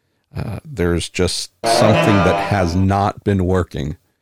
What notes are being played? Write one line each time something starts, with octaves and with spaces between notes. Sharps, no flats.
A2
A#2
F2
E3
G2